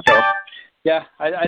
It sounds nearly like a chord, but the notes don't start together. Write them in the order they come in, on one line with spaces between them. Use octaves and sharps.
A5 D5 G5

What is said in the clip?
So yeah, I,